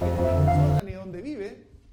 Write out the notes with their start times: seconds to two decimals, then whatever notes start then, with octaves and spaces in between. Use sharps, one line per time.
0.01 F2 D#5
0.18 F2
0.24 E5
0.36 D3
0.47 F5
0.53 D3